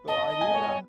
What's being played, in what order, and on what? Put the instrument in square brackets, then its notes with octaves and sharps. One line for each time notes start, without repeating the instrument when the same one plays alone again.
[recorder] D#5 [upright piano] A5
[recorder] D#5
[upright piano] G#5
[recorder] C#5